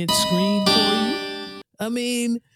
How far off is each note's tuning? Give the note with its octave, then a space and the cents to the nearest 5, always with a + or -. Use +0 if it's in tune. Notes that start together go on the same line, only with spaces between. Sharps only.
D#5 +0 B5 +0
D4 +0 G4 +0